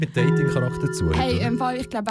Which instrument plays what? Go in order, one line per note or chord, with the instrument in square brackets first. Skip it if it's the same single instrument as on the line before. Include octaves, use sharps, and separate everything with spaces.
[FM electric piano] E3 F#4 G#4 B5 F6 A6